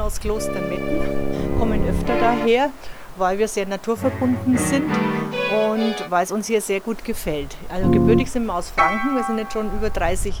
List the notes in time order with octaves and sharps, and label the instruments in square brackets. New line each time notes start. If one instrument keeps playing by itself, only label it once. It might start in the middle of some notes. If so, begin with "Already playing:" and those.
[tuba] C#2 [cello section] D5
[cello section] F2
D3 F4
[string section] F#2 A2
D2 D#3 F#3
D#3 G3 A3 B3
B4 C#5
G#4 D5 F#5
[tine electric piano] F#2 C#3 F3 [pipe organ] A#3 F4
[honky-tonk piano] G5 C#6 E6 B6 C#7